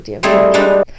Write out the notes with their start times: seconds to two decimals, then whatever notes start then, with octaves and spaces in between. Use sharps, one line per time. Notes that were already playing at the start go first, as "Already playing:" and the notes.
0.23 G3 A3 C4 D#4 E4 G#4
0.54 G3 G#3 D4 D#4 B4